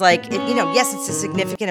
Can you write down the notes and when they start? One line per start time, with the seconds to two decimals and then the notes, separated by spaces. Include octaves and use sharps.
0.11 B3
0.31 B3 C#4
1.09 D#3
1.34 F#3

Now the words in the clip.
like, it, you know, yes, it's a significant